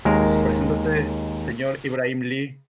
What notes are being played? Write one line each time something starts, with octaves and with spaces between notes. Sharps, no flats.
D#2 G#3 A#4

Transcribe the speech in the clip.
Preséntate, señor Ibrahim Lee.